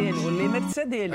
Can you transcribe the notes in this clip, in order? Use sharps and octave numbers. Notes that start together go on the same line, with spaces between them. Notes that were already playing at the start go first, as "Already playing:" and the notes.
Already playing: E3 G#3 B3 D#4
C#6
F#3 C#4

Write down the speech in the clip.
É dele, o Lemertz é dele.